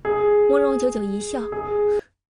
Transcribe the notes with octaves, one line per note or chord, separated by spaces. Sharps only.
G#4
G#4